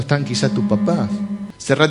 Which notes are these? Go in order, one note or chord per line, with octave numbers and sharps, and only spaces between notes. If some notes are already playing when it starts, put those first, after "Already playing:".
G3 G#3